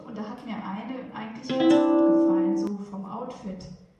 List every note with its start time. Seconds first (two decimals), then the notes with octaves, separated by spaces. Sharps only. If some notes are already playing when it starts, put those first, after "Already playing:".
1.49 C4
1.60 E4
1.70 D4